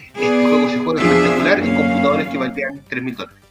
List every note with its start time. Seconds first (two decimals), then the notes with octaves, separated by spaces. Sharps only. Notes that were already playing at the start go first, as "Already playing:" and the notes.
0.18 B3 G#4 D5
0.97 E2 F3 D4 F4 G#4 E5
1.57 F#2 A#3 C#4 F5